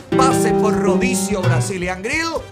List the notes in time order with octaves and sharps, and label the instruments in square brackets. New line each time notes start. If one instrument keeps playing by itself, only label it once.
[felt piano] E3 [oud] G3
[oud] G3
[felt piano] F#3
[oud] B2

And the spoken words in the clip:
Pase por Rodicio Brazilian Grill,